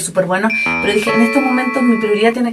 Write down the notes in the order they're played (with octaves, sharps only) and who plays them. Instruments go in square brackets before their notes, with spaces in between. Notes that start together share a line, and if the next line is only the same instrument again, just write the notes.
[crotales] D7 D#7
[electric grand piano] E2
[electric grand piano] A4 C#5 [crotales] C#6 B6 D#7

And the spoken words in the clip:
súper buenos, pero dije, en estos momentos mi prioridad tiene